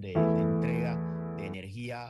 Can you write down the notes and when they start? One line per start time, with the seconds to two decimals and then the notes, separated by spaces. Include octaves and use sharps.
0.15 E2 E3 A3 E4